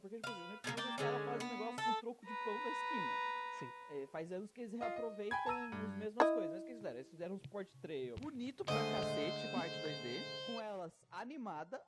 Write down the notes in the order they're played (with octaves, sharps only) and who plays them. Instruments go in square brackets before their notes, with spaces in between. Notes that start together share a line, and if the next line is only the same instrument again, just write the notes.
[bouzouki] B4 F5
B2 F#3 G#3 A#3
A#3 D5 G5 A5
D3 G#3 C#4
B3
A4
[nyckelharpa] B4 A#5
[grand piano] F4 D#5
D#5
G5 G#5 B5 G#6
A5 A#5 E6 D#7
G2
[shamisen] E4 D#5
[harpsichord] D3 G#3 A3 [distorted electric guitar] C5 [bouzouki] D#5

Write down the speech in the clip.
Porque, tipo assim, o Neptunia os caras fazem o negócio com troco de pão da esquina. Sim. É, faz anos que eles reaproveitam as mesmas coisas. Mas o que eles fizeram? Eles fizeram um Sport Trail bonito pra cacete, com a arte 2D, com elas animada,